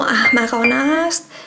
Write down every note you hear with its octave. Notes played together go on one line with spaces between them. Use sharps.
C7
D7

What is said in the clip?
احمقانه است.